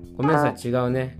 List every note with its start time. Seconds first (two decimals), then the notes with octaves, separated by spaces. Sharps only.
0.23 G#4
0.28 D#4
0.34 D3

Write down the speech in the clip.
ごめんなさい、違うね。